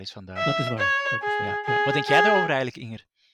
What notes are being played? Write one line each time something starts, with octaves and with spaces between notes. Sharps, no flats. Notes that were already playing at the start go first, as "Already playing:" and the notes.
E5
C#5
G#4
G#4
G#4